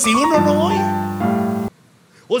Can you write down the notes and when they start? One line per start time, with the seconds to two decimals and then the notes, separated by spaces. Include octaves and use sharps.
0.04 D6
0.14 C#6
0.24 A#5
0.34 G2 F3 A5
0.70 A5
0.77 G5
1.20 A2 G3 F5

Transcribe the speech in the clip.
si uno no oye, o